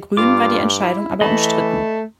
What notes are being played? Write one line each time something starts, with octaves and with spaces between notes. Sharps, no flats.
G2 F4 D6
E4
E3 A3 D#5 B5